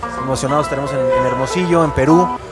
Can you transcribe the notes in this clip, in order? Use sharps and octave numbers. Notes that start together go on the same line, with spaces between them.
A#3
C6
B5
E5
C5
B4
A4
B3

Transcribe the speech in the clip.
Emocionados, estaremos en, en Hermosillo, en Perú